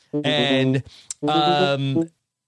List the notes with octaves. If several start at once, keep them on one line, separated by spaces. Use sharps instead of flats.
D3
C3
B2
C3
D3
E3
F3
F#3
E3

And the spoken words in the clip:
and um,